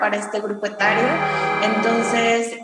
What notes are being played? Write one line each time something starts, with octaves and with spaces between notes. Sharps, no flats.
D#2 E3 F#3 G3 G#4 G5